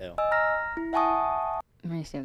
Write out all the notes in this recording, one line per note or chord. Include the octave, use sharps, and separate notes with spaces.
D#5 G#5 E6
A#5 F6 A#6
E4
E5 F#5 G#5 A5 C#6 D#6